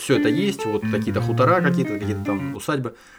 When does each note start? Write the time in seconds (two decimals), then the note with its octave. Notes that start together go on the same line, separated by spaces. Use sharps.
0.15 D4
0.38 C#3
0.59 A4
0.82 A2
1.07 G2
1.19 A#2
1.58 F3
1.85 D#4
2.02 G2
2.26 D4
2.39 C#3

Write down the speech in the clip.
все это есть, вот такие-то хутора какие-то, какие-то там усадьбы.